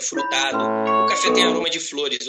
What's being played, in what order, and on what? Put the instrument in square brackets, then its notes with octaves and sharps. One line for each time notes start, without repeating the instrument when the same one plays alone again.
[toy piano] E4 C#5 B5
[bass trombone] A2 [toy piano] C#4 B4 C6
[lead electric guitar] C#5
[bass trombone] B1 [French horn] B3 [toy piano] A4